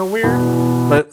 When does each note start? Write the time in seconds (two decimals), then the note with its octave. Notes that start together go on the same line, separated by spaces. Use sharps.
0.23 E2 B2 B3